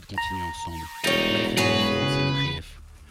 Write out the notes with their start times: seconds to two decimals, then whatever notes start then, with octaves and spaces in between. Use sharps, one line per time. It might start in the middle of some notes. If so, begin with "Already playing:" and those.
0.18 A#5
1.04 E1 B1 G3 D#4 C#5
1.57 G#2 B2 F#3 F#4 G#4 B4 C#5
2.02 C#3